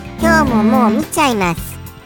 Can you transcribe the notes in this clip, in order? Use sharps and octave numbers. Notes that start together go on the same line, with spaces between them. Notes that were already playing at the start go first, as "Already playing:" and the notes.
D2
A3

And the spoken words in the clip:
今日ももう見ちゃいます。